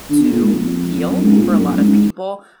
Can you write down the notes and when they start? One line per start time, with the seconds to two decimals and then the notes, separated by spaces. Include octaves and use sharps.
0.09 D3
0.20 B2
0.31 A#2
0.42 G#2
0.52 F2
0.94 F2
1.08 F#2
1.23 G#2
1.37 A#2
1.48 G#2
1.58 F#2
1.69 F#2
1.79 G#2